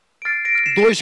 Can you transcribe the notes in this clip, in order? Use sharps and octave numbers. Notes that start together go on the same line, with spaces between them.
D7
F6 A6 C7
A#6 D7
F6
C7 E7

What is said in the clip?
Dois